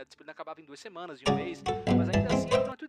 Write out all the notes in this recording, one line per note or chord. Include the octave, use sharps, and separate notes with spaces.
C#3 F#4 G#4 D5 A#5
F#4 A4
B1 G#2 B2
G2 E3 A5
E3 G#3 C4
B4 C5 D#5 E5 G5